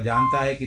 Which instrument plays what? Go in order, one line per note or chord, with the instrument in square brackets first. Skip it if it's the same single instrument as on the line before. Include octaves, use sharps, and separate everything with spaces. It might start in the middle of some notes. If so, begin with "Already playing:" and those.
[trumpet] C6